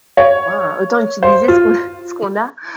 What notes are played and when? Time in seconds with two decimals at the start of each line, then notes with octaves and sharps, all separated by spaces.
0.17 C#5
1.23 C5
1.48 F4